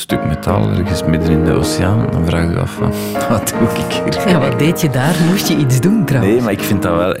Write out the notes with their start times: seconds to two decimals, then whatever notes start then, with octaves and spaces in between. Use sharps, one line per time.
0.10 G#1 C#5 F5
0.48 G#2 G#3
0.86 F2 A#4 D#5
1.05 D#4
1.20 G#4
1.25 D#3 A#3 F4
1.44 G#4 C#5
1.62 D#2 A#4 D#5
2.00 D#3 G#3
2.38 G#1
2.77 G#2 G#3
3.15 A#1 C#5 F5
3.53 A#2 F3 A#3 A#4 D#5
3.91 F2 A#4 D#5
4.16 C#5 F5
4.30 F3 G#3
4.42 A#4 D#5
4.68 F1
5.06 D#2 D#3 A#3
5.44 C#2 F4
5.82 C#3 G#3
6.20 A#1
6.58 G#2 D#3